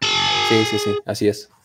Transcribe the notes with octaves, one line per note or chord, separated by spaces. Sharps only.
G#4 A5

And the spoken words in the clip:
sí, sí, sí, así es.